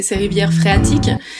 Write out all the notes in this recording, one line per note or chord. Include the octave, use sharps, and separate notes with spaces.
E3
F#2 A2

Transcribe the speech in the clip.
ces rivières phréatiques.